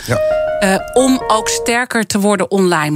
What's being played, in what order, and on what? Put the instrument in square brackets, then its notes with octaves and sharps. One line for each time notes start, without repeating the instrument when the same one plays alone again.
[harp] D#5
F5
F#5
F5
F5
C#5
A#4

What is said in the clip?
Ja. Uh, om ook sterker te worden online.